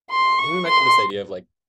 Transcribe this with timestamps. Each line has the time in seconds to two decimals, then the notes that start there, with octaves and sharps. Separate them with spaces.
0.10 C6
0.39 C#6
0.68 C6